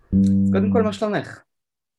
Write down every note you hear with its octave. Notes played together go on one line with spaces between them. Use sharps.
G2